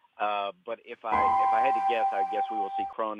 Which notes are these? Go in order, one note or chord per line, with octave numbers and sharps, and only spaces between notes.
G5 B5 C6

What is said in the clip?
Uh, but if I if I had to guess, I guess we will see Cron